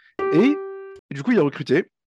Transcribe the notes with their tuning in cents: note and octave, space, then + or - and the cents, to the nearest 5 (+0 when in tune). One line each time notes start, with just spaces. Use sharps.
G4 -15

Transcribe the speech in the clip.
Et du coup, il a recruté.